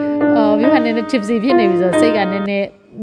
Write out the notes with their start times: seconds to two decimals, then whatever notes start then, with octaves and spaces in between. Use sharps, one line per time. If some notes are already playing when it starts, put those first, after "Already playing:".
Already playing: D4
0.21 D4
0.63 D#4
1.49 F4
1.93 D#4